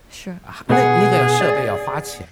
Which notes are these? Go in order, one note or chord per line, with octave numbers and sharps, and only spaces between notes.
B2 G#4 B4 F#5
D5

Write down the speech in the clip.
是啊，那那个要设备要花钱。